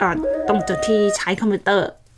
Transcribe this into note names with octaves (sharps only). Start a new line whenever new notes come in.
D#4
C#5
D#5
F#5
D#5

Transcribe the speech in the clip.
ตรงจุดที่ใช้คอมพิวเตอร์